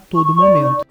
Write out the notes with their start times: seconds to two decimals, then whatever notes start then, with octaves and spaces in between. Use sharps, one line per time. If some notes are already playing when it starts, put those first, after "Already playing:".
0.15 C#6
0.39 D5
0.57 D#4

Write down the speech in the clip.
todo momento.